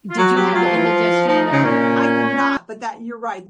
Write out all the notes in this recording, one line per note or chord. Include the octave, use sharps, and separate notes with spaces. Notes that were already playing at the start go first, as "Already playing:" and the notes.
F4
F#3 F#4
F#3 G4
F#3 F4
F3
E3
F3
F3 D#4
D#4
C#3
A#2 C#4